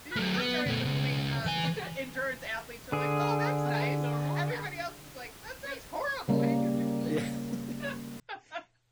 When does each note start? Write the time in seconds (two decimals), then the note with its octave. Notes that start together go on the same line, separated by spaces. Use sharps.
0.16 F#3 A3
0.36 B3
0.67 B2 A3
0.85 C#2 C#3
1.46 E3 G#5
2.92 D3 G#4
6.28 C#3 G3 A#3 C#4